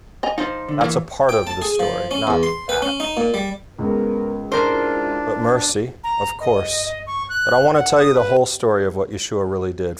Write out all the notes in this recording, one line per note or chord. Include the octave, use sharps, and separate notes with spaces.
D#5 G#5 A#5
F3 D#4 C5
D3
E3 A#3 C#5
G5
A5
G#4
F3
C#4
E2
C6
B4
C#4
D#4
A#2
G3
C#2 B3 A#4
D4 E4 F4 A#4 C5
A#5
D#5
D#5
C#6
F#6
F#5
D#6
B4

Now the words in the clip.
That's a part of the story, not that. But mercy, of course, but I want to tell you the whole story of what Yeshua really did.